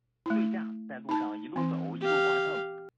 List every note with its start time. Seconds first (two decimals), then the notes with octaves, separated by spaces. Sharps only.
0.26 A3 E4
1.09 D#4 A5
1.56 E3 C4
2.01 G4 F5